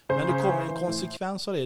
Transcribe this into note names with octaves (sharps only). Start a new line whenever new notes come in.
C#3 C5
C#3
E3
E3
A2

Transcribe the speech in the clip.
Men det kommer en konsekvens av det.